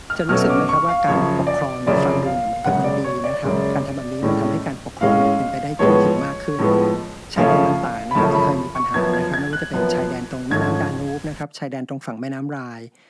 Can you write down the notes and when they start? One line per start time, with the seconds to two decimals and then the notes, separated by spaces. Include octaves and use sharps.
0.10 F6
0.29 B2 F#3 A3 C#4 F6
0.49 D6
0.69 C#6
0.89 F5
1.07 F#2 C#3 F3 C#5
1.47 D5
1.86 F#2 C#3 F3 D5
2.26 F5
2.64 F#2 C#3 G#3 F#5
2.84 D5
3.04 C#5
3.24 D5
3.44 F#2 C#3 G#3
4.23 A2 G#3 C#4
5.01 A2 G#3 C#4 F5
5.79 A2 F3 G#3 B3 C#5
6.58 A2 F3 G#3 B3
7.36 F#2 C#3 F3 A3 C#4 F5
8.11 B5
8.15 F#2 C#3 F3 A3 C#4 A5
8.34 B5
8.75 C#6
8.94 F#2 F3 B3 G#6
9.13 G#6
9.34 G#6
9.53 F#6
9.73 F#2 F3 B3
10.51 G#2 F3 A3 C#4 G#6